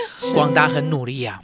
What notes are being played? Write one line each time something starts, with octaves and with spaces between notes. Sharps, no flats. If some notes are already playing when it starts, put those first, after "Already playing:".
E3 C4 B4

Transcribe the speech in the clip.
广达很努力呀。